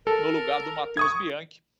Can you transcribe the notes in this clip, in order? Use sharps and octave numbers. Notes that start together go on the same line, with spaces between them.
A4 A#4
C#6 D#6 G#6